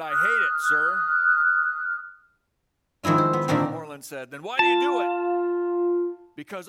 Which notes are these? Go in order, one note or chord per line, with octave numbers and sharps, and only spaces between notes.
D#6 F6 F#6
D#3 F3 G#3 E4 F4
C5
B3
A#2 D3 D#3 A3 A#3 C4
F4 A5